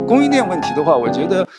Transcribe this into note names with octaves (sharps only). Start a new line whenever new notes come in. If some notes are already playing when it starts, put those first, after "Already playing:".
Already playing: C#3 F3 G#3 C4
F5
F#5
G5
G#5
A5
G#5
C#3 F#3 B3 D4 G5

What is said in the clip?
供应链问题的话，我觉得